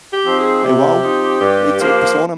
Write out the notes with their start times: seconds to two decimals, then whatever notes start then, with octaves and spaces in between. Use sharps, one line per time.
0.12 G4
0.26 F3 C4 D#4
0.38 G#4
0.63 C3 G4
1.02 F3 C4 D#4
1.40 G2
1.79 F3 A#3